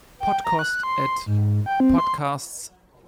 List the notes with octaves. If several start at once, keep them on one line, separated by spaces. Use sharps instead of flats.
G5
A#5
F#6
C6
G#2
G5
C4
C6